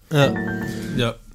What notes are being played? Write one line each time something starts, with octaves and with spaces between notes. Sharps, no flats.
A2 F#3 A#3 A#6
A6
G6
A6